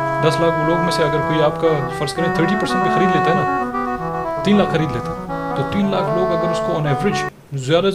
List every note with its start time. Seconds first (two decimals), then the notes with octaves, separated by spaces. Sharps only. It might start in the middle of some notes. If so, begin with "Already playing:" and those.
Already playing: C#3 E4
0.60 D3
1.12 E3
1.64 F#4
1.90 G4
2.16 F#3 F#4
2.33 G3
2.42 F#4
2.52 A3
2.62 C#4
2.68 B3 F#4
2.80 G3
2.86 A3
3.03 F#3
3.21 E3
3.33 D3
3.46 C#4
3.59 B3
3.72 B3 G4
3.85 F#4
3.98 E3 F#4
4.12 F#4
4.24 E4
4.36 D3
4.42 C#3
4.51 E3 F#4
4.60 D3
4.71 C#4
4.77 E3 B3
5.02 E3
5.15 F#3
5.27 E3 C#4
5.50 B3
5.55 C#4
5.81 D3 A3
5.94 G3
6.06 A3
6.34 E3
6.60 D3
6.85 B3
7.11 F#4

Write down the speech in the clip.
دس لاکھ وہ لوگ میں سے اگر کوئی آپ کا فرض کریں تھرٹی پرسینٹ پہ خرید لیتا ہے نا۔ تین لاکھ خرید لیتا ہے۔ تو تین لاکھ لوگ اگر اس کو آن ایوریج زیادہ